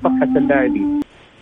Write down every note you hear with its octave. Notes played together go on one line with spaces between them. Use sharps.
C4
C4
D4
D4